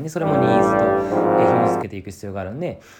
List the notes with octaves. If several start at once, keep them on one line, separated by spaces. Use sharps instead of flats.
A1 G2 G3
G#1 G#2 F3 G3 C4 F4